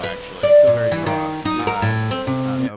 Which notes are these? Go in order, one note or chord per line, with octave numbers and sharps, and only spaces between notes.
B4
D5
A#2
E3
D#3
D#4
A#4
A2
C4
C3